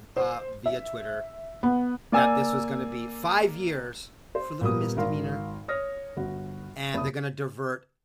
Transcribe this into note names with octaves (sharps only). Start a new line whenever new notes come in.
C5
E5
B3
A#3 D5 G#5 E6
C5
A#2 G3 A#3 B3 D#6
G#1 A#4 F5 C6
C#5 D#6 F6 A#6
G1 F#4
F#1 D#6